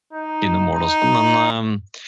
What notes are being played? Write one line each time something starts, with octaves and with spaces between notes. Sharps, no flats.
D#4
D#4